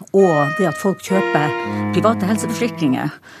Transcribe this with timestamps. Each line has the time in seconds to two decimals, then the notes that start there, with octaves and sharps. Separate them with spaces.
0.22 D#5
1.09 F4 A#4
1.65 G#2
2.31 E3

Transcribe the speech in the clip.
og det at folk kjøper private helseforsikringer.